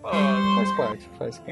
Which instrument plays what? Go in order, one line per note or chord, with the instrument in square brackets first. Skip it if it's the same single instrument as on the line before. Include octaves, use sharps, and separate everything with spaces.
[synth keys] G3 C#6 [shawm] C5